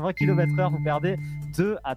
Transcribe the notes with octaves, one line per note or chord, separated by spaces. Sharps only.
D3 C7